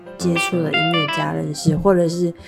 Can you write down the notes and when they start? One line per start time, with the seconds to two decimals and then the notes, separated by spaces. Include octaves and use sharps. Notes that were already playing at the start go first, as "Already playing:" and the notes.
0.21 F2
0.36 G4
0.52 B1
0.74 F5
0.94 D5
1.08 E4